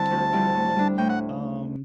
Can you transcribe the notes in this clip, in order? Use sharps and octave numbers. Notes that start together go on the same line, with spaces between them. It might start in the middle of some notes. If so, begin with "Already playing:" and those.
Already playing: D3 G3 C4 E4 A5
D2
D3 G3 C4 E4
A2
G3 D4
A2 G5
F#5